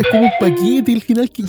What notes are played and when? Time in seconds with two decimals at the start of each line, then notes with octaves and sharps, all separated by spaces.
0.03 B4
0.12 E5
0.22 F#5
0.31 F5
0.40 F4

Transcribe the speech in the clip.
es como un paquete al final que no.